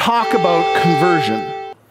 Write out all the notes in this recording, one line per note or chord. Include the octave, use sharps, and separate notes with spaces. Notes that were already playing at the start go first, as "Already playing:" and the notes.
G4 A4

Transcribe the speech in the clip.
talk about conversion,